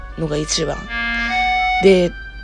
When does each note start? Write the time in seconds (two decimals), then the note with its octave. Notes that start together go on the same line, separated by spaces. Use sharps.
0.87 A#3
1.29 F#5